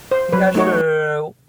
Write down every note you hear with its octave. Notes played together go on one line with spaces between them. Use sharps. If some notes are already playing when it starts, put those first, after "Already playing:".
C5
F#3 B4
A3 D#4 F#4 C#5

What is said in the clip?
应该是